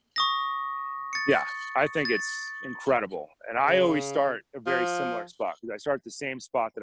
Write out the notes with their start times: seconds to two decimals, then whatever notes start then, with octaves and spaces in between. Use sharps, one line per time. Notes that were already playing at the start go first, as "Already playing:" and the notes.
0.16 C#6 D#6 A#6
1.13 A6 C#7
2.05 A6
3.67 C#3
4.67 F3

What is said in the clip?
Yeah, I think it's incredible. And I always start a very similar spot because I start the same spot that